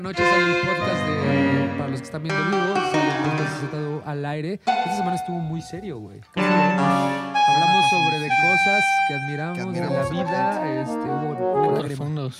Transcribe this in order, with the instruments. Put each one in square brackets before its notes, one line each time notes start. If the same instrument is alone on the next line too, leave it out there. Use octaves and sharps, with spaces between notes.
[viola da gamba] F4 C5
G2 B2 D#5
C#3 G3 A#3
[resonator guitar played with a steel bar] G3
G4
F#4
D#4
C#3
D#3
G3
[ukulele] B4 F5 F#5 A5
[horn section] D3 G3 A5 [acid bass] F#3
[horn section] C#3 D5
[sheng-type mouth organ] G#5
G5
[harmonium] F3
C#5
C4
A5
D#4
A#3
F#4
F#3
G#4
A3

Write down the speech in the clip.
noche sale el podcast de. Para los que están viendo el vivo, sale el podcast de ZDU al aire. Esta semana estuvo muy serio, güey. Casi lloré. Uy, Hablamos sobre de seria. cosas que admiramos, Que admiramos de la vida. este, hubo hubo lágrimas.